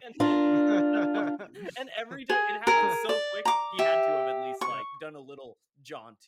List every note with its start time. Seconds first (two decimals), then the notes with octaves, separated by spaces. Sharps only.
0.20 D4 F4 A#4
2.30 G#4
2.67 G#4 A#4
3.09 D5
3.45 A#5 D6
3.79 G4 E5
4.61 C#6